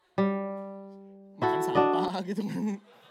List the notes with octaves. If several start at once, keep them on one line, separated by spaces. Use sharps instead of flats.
G3
E4 F#4 A4
D4 F#4 D5 D#5